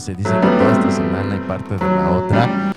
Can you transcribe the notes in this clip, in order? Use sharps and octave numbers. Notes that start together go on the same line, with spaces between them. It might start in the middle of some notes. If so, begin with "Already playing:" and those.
F#3 A3
G3 B3
A3 C4
F#3
G3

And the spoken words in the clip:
Se dice que toda esta semana y parte de la otra.